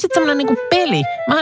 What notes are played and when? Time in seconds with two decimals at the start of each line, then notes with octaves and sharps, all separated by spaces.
0.10 C5
0.26 B4
0.42 A4
0.56 B4
0.72 D5
0.87 G5
1.02 F5
1.17 E5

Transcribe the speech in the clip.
sitten semmoinen niin kuin peli. Mä